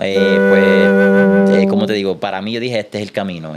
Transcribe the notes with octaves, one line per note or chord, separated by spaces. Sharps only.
G3 B4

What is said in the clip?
Eh, pues eh, como te digo, para mí yo dije, este es el camino.